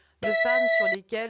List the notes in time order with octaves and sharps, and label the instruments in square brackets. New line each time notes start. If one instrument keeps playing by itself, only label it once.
[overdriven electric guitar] E5 [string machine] B6